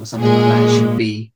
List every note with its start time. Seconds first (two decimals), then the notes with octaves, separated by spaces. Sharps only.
0.18 A#2 G#3 G#4